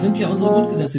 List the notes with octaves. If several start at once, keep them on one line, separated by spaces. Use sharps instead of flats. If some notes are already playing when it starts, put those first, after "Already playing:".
Already playing: A#2 F3 C4 F4
G#3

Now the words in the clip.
sind ja unsere Grundgesetze,